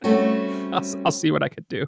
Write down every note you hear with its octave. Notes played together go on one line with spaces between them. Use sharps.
G3 A3 C4 C#4 F#4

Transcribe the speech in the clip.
I'll, I'll see what I could do.